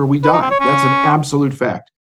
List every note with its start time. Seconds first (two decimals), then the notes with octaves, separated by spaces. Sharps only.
0.24 B4
0.33 D#4
0.42 C4
0.51 C#5
0.60 C#4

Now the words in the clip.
or we die. That's an absolute fact.